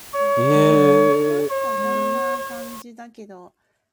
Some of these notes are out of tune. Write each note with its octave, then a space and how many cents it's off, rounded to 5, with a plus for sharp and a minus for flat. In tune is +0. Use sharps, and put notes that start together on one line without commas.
C#5 +25
C#5 -40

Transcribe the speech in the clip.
ええー。この人こんな感じだけど、